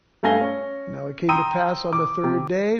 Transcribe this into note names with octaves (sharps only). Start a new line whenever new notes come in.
G2 A3 F5 G#5 A#6 G7
C#4
G5 A#5 C6 D#6 E6 D#7
D6
C3